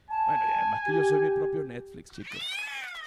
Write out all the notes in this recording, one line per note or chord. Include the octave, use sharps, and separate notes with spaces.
G#5 A5
G4